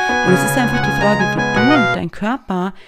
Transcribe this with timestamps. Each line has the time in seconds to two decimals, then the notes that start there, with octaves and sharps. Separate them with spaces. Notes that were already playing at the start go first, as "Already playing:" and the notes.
Already playing: F#4 G#5
0.09 B3
0.28 C#3
0.46 C#3
0.64 C#2
0.73 F#5
0.83 C#3 G#5
1.01 G#3 A#5
1.19 G#3 G#5
1.37 B3 G#5
1.56 B2 F#5
1.70 D#5
1.74 F5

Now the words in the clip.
Und es ist einfach die Frage, wie du und dein Körper